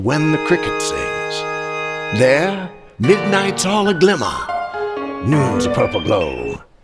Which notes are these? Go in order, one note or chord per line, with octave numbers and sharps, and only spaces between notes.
D#3 G#4 D#6
A#2 D3 F#4 G4 D5
F#6
C6
F5
G#4
C#4
G2
B3
D5
D7
G7
E7
C#3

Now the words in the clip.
when the cricket sings. There, midnight's all a glimmer, noon's a purple glow,